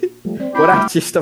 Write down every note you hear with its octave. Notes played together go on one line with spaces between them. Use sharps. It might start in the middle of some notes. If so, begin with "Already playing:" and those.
F3 G3 A3
C4 D5
E4 G4 B5
D3 G3 A3 B3 F4